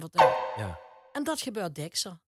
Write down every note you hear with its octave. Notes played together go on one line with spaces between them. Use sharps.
B4 C5 D#5 F#5 A5 C6